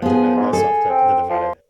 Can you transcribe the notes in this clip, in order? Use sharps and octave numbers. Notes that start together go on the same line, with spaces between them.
F3 B3 G#4
G#2
G#4 A4
C4
F3